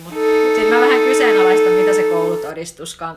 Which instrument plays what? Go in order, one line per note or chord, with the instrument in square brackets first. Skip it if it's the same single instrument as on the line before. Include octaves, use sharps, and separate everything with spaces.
[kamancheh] D#4 A4